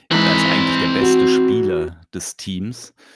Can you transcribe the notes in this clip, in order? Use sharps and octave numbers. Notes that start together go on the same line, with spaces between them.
G#2 E3 C4 B5
F#4